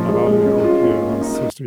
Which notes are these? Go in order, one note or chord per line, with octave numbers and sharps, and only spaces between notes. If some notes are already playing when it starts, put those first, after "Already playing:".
Already playing: F3 C#4 D#4
G#3
G#3
C#4
F4
C#4
A#3
D#4